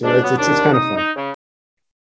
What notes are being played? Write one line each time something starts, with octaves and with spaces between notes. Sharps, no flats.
G#2 D4
F#3 B3
D#2 D4
D#4 D#6
D#4
C#3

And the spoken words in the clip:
You know, it's it's it's kind of fun.